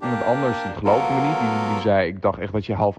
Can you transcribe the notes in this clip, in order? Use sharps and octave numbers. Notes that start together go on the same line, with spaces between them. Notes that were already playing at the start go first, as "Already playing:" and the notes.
A#3 D4 G4
F#3 A#3 B3 F4 A4 A#4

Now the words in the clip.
Iemand anders die geloofde me niet, die, die zei, ik dacht echt dat je half